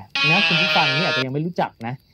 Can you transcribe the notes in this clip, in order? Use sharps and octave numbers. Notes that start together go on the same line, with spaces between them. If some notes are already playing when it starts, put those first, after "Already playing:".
C#4
E3
D#3
D#3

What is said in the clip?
นะ คุณผู้ฟังที่อาจจะยังไม่รู้จักนะ